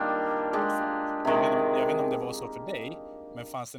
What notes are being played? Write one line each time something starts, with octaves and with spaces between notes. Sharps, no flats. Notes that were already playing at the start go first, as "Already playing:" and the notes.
Already playing: D#3 G3 A#3 D4 F4
G#3 D4 G4
C3 D#3 G#3